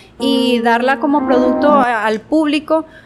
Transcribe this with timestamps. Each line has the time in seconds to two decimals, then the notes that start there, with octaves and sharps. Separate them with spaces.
0.20 A#3
1.19 C4
1.27 F4
1.32 D#4
1.44 F4
1.56 C4
1.69 G#3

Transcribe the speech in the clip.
y darla como producto al público